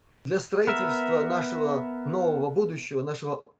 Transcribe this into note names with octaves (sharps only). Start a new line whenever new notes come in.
B3 A#4 E5